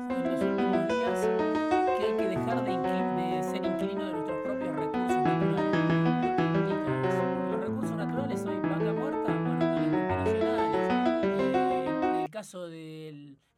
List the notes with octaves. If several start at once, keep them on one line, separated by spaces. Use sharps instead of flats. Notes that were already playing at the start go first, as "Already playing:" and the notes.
Already playing: B3
C4
E4
G3
B3
E4
B4
F#3
A3
D#4
D#4
F#4
C5
A3
E4
B2
C4
F#4
F#3
B3
F#4
F#3
C4
E4
G3
D#4
A4
C5
C4
D#4
A4
B3
F#4
E3
G3
D#4
E3
E3
B3
F#4
E3
G3
D#4
C3
F#3
C4
F#3
A3
A2
E3
B3
A2
G3
D#4
E3
A3
D#4
A4
E3
B3
E4
D#3
F#3
F#2
A3
E4
A4
F#3
B3
E4
G3
C4
F#4
C4
D#4
F#4